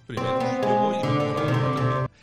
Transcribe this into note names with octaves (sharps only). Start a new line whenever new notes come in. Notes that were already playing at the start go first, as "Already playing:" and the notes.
C4
B3
G#3
D3
D3
D#3
C3
D3
C3